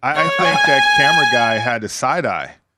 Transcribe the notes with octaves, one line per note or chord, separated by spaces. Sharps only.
C#5
G#5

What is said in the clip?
I, I think that camera guy had a side eye